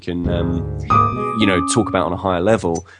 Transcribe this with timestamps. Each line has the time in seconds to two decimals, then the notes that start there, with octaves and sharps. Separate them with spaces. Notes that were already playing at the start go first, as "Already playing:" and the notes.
0.24 D2 G#2
0.90 D2 G#2 A#3 D6 D#6
1.12 B2 G#3
1.41 C#4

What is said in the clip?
can, um, you know, talk about on a higher level.